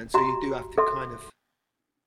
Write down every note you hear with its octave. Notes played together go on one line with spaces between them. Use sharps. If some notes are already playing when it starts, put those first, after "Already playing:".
F#4 G4 E5 A#5 C6
A4 E5 C6